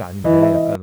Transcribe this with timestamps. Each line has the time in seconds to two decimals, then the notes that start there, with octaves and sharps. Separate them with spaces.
0.24 E3 D#5
0.42 E5
0.54 D#5